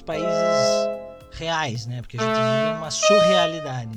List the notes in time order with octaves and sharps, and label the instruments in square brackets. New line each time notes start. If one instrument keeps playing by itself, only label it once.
[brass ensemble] G#3 C5 E5
[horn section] A3
D#5